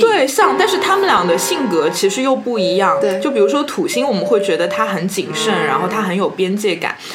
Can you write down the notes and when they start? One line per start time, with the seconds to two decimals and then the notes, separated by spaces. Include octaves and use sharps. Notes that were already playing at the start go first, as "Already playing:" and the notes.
0.42 C3 F#4 G4 A#4 C5 C#5 G#5 B5
2.56 C#5
3.93 D5
5.28 D#3 A3